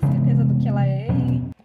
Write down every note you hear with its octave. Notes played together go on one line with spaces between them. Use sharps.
C3 E3 G#3 B3
E2 B2 F#3 C#4